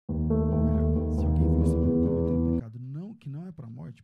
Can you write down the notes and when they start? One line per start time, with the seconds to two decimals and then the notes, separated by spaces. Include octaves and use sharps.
0.09 D#2
0.30 A3
0.52 D#2
0.74 D#2
0.96 D#2
1.18 D#2
1.40 E2
1.61 E2
1.83 E2
2.05 E2
2.27 E2